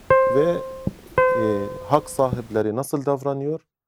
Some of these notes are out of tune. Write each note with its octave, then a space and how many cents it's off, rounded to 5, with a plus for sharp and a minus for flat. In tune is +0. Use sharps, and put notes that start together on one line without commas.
C5 +10
C5 -35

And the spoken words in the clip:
ve e, hak sahipleri nasıl davranıyor